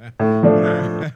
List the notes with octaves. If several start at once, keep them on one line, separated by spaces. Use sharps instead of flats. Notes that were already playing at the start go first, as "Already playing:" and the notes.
A2
F3 A3 D4